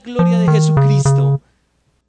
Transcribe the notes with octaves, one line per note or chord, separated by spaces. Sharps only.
F3
D#3
C#3
C#3